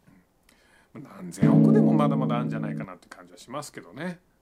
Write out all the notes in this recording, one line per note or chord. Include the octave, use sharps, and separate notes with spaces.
D#3 A3 A#3 C#4